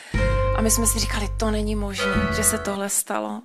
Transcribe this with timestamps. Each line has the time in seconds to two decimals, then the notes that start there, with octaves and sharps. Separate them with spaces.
0.14 G1 A#4 C5
1.98 B3 C#4 E5
2.13 E2 E4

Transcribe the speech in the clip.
A my jsme si říkali, to není možný, že se tohle stalo.